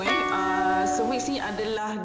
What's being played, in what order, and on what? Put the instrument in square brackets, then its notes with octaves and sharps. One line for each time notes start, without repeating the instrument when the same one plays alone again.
[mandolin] D4 F4 F#4